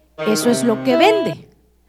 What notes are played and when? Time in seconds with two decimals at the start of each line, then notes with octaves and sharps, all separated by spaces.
0.19 D#3
0.41 C3
0.91 E4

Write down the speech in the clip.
eso es lo que vende.